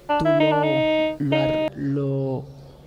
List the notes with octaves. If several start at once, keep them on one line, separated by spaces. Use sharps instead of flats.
D4
E4
D#4
D4
D#4
D#4